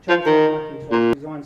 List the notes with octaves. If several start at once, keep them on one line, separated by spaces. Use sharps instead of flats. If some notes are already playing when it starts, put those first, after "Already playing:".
F3
D#3
A#2